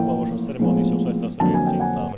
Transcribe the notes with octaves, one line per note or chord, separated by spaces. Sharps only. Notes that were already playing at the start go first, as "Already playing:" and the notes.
Already playing: A1 A2 F3 A#3 G5
A#1 A2 F3 G#3 B3
F2 D3 F#3 A#3 A5
G#5
G5
F#5 G#5